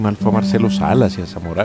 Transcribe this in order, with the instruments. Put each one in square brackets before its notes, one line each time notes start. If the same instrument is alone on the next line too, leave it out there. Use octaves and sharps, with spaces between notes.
[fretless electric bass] G3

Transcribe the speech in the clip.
mal, fue a Marcelo Salas y a Zamora,